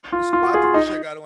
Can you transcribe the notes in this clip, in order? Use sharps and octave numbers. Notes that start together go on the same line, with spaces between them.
F4
F4
F#4
G#4
F4
D#4